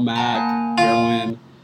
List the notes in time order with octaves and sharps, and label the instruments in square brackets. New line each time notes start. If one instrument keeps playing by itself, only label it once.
[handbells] F#5 A5 A#5
A#3 G#5
[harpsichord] F4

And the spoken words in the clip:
Mack, Derwin,